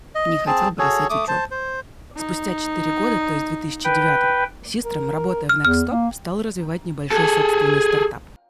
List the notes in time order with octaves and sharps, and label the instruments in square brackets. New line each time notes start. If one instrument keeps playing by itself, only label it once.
[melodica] D#5
C4 G#4 A5
F#4 G#4 A4 C#5
A3 D6 D#6
C5 A5
C5
[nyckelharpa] D#4
[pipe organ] B4 G5
[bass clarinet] A#4
[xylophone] F6
[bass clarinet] E2 [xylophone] F6
[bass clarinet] A#3
[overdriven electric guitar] G#4 A4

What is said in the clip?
Не хотел бросать учебу. Спустя 4 года, то есть в 2009 Систром, работая в Nextstop, стал развивать небольшой собственный стартап.